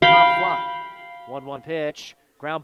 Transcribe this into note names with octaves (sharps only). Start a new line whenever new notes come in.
F5 G5 B5